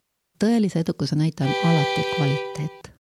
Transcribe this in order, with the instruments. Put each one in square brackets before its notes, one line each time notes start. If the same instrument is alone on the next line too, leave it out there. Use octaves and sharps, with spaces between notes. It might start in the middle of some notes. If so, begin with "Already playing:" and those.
[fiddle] G4 B4